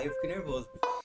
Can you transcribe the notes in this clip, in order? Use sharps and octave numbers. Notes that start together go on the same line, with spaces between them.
C5
B4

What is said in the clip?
Aí eu fiquei nervoso.